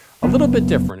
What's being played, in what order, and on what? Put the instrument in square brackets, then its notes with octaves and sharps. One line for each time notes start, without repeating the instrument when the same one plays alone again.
[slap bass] F#1 B3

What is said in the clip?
a little bit different.